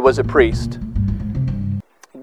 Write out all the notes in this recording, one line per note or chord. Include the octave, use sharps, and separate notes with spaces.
A1
A#3
C#2
A#2
A3
G2
A1
G#2
C3
G2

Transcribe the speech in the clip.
was a priest. He'd